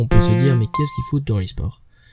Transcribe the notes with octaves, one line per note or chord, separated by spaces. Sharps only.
F3
C6